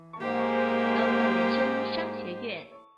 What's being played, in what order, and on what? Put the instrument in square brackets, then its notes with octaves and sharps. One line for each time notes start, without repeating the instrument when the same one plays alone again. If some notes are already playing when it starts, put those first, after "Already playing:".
[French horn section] G#2 [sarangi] A#3 [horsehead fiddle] G4 C5